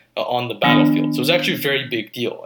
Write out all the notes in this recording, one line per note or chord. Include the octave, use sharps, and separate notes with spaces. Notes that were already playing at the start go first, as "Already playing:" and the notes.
D#3 F3 B3 D4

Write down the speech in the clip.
uh, on the battlefield. So it's actually a very big deal.